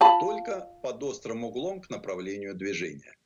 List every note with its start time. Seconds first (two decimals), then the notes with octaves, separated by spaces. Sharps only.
0.01 F4 A5 B5